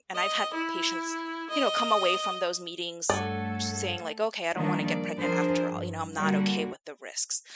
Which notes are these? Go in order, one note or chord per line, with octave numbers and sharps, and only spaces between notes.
D#5
E4
D#5
G2 A3 A4 C#5 D5 F#5
D#3 F3 G3 A#3 D4 D#4
D5
F3 D4 G#4 A#4 C5
G2
D3 G3 A#3 F#4